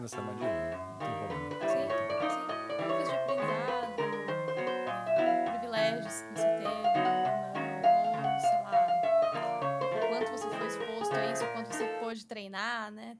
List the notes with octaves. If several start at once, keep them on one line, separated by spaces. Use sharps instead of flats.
B2
G#3 C4 E4
F#2
D#3 G3 A#3
D3 B4
B4
G3 C4 E4
C#5
A2 C#5
D5
F3 A#3 D#4
D#5
A2 D#5
D5
E3 G3
C#5
C3 C5
C#5
D#3 G#3 B3
C5
F2 B4
B4
D3 F3 G#3 A#4
A#4
D#3 C5
C5
F#3 B3
C5
A#2 D#5
E5
F#3 B3 E4
F5
F2
C#3 E3
A2
E3 A3
G2 D#5
F5
D3 F#3 B3 D#4
F#5
C3
D#3 F#3 A#3 C#4
E2 F5
F5
F3
C#3
F#5
C3 F5
E3 G3 F5
F5
G2 E5
D#5
D3 F3 A#3
D5
C#3 C#5
C5
F3 A3
A#4
G2 A4
G#4
E3 G#3 C4
B4
F2 A#4
G#4
C#3 F3 A3 C4
G#4
A#2 A#4
F3 A#3 D#4
A4